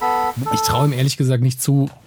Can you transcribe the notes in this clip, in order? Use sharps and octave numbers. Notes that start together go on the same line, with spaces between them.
B3 A4 B5
A4